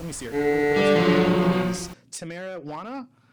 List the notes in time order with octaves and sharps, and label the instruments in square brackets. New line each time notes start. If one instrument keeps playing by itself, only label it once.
[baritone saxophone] D3
[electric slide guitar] G3
F3 F#3